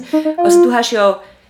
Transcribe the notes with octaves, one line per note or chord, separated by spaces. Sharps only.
D#4
D#4
F4